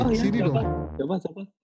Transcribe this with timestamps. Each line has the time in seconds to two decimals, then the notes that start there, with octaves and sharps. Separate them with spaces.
0.03 G1 D#2
0.24 C#3
0.62 D#2 D3 F3 F4